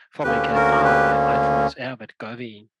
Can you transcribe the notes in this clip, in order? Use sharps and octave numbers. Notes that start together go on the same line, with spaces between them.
D2 D3 A#3 C#4 G4 B4
F#4 A#4
G4 B4